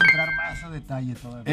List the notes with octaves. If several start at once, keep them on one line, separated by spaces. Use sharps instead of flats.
G6 C7 C#7